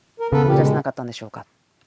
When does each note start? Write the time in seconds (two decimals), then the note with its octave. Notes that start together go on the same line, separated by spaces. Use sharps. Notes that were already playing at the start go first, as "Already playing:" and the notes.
0.20 A#4
0.32 C#3 B3 A4 B4
0.48 A#2 G4
0.62 G#3